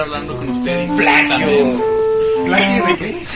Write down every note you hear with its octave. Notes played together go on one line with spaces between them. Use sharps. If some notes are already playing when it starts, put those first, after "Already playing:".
C#2
B2
B3
F3
D4
G3
B3
A4
F2
G3
F4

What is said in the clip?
hablando con usted y Plagio. ¿Plagio de qué?